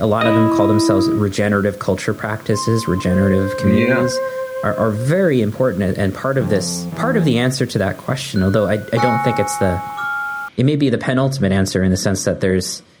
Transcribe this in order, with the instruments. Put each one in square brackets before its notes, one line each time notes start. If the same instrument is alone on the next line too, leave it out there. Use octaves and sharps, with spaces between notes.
[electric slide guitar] E4 D#5
[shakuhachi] C6
C5
[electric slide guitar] F2
E2
[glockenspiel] F#6
G#5 C#6 E6 F#6 A#6 C#7
D6 F6